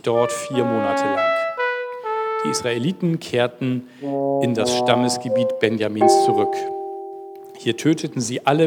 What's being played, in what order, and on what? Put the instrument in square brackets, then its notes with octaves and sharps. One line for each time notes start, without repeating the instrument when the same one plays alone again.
[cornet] D5
C#4
E5
B4
A4
[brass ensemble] C#3
B2
C5
[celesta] F4 G4 D#5 G5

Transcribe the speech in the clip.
dort vier Monate lang. Die Israeliten kehrten in das Stammesgebiet Benjamins zurück. Hier töteten sie alle